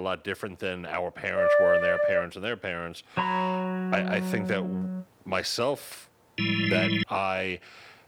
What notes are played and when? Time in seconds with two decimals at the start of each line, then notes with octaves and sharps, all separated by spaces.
1.35 D5
3.17 F#3 C#5 A#5 B5
6.38 A2 F3 G3 G#3 E4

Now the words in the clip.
lot different than our parents were and their parents and their parents. I, I think that w- myself, that I